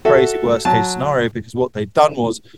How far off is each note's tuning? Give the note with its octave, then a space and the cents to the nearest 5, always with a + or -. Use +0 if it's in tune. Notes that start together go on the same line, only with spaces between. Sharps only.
F#4 +0 A4 +0 E5 +0
F#3 -15 A5 -15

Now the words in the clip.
a crazy worst case scenario because what they'd done was